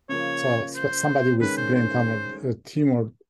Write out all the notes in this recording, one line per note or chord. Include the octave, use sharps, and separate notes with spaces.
C#3 F3 A#3 C#5
C5
D#3 G#3 C#4 B4
C5
C5